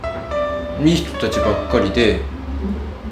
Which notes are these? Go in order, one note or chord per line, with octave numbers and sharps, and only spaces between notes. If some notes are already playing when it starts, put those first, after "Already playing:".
E5
D5
C#5
D5
E5
D#5
D5
E5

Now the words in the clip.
いい人たちばっかりで